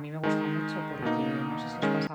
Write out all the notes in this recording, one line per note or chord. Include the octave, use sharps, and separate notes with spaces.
D#3 G#3 D#4
B2 A#3 D#4
D#3 G#3 C#4